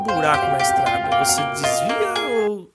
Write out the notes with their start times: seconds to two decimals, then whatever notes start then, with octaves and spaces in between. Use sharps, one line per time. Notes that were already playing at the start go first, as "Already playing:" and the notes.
Already playing: G5
0.08 C5 F5
0.16 G5
0.25 F5
0.33 G4 G5
0.42 F5
0.51 G5
0.59 G4 F5
0.69 G5
0.77 F5
0.86 F4 G5
0.95 F5
1.04 G5
1.12 A#3 F5
1.21 G5
1.29 F5
1.38 A#3
1.64 F4 D#5
1.89 A#3
2.16 G#4